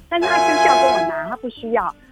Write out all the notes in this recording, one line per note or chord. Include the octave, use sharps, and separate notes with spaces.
F#2 F4 E5 G#5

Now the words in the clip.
但是他需不需要跟我拿？他不需要。